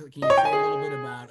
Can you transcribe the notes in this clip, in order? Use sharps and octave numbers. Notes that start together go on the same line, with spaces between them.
D#5
C#5
G5
G#5
G#4